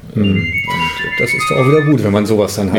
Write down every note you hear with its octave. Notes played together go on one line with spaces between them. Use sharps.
F7
C7
C#7
B5
F7
A6
C7
C#7
D#6
D6
A6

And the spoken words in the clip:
Mhm. Ähm, und, äh, das ist auch wieder gut, wenn man sowas dann hat.